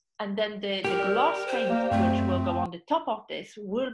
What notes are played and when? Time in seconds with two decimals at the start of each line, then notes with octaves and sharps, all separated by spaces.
0.85 G4 A#4
1.00 D5
1.47 C5
1.70 A#3 D5
1.91 F#2 A3 C4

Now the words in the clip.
and then the, the gloss paint, which will go on the top of this, will